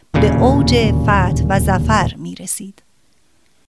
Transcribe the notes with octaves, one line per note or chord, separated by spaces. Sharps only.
D1 D#2 A#2 C#3